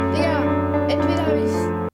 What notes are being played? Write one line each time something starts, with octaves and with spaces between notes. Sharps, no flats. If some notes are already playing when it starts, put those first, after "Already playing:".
Already playing: F#2 A3
D4
F#2
D4
F#2
A3
F3